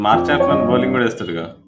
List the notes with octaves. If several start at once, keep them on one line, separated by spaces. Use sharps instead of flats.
F2 G5
F2
C#5
G2 D#5
G2 D#5